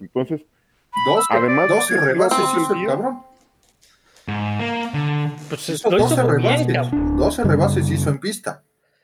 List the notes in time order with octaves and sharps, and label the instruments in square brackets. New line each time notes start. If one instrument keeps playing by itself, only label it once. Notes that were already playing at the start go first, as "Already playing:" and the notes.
[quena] B5
E6
C5
D5
G#6
[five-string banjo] C4
[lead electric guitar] G#2
A#3
D3
[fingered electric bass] B2
D1 D4
F#2 C#3 G3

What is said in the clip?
Entonces, 12, Además de 12 ser rebases hizo el cabrón. Pues Hizo lo hizo 12 muy bien, rebases. cabrón. 12 rebases hizo en pista.